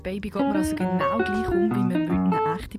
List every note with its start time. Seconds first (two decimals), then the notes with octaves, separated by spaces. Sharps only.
0.39 C#4
0.55 D#4
0.80 F#3
1.01 C#5
1.19 F#4
1.52 F4
1.71 B2
1.95 D#4
2.10 F#2
2.32 A4